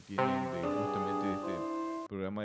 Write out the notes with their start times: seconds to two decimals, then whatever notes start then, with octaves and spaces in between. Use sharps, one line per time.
0.18 C3
0.63 G2 D4 G#4
1.43 E4 C5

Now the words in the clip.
tienen de justamente este programa